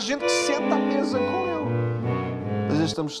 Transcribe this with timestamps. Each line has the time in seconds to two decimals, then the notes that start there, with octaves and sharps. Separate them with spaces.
0.18 F4 B4 D5
0.56 G#3 C4 D4
1.10 G2 B4
1.60 A#2
2.02 F#2 B2
2.41 G#2